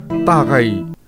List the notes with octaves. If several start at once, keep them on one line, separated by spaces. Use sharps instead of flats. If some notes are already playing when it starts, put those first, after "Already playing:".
Already playing: D3 F3 A3
F3 A3 E4
E4
D4
E3 E4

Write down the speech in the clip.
大概